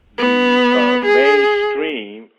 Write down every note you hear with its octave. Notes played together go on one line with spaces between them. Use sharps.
B3
G#4